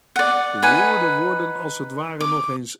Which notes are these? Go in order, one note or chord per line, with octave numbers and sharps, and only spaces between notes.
D5 F#5
D#4 B4 F#5 G#5
D6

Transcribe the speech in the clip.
De woorden worden als het ware nog eens